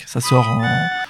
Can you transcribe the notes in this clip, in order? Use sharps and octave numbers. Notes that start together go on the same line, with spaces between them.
B5 D#6
F#5 A6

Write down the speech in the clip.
Ça sort en